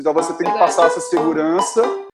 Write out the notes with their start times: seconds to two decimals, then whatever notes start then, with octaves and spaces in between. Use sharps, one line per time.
0.18 E3
0.46 G#3
0.67 G3
0.82 B4
1.17 A#3
1.59 B5
1.83 G4